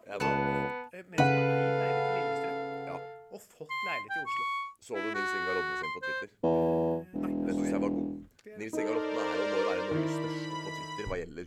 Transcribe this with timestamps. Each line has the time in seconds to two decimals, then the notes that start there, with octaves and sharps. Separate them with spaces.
0.20 C#2 B3 A5 F#6
1.18 C#3 A4 B4 F5 F#5
3.70 C6
4.10 G5
4.26 C#6
4.94 E4
5.14 F#4
5.83 C6
6.02 C5
6.43 E2
7.14 E1
8.73 D#4 A4 A#4 C5 D5
9.91 D#3 E4 B5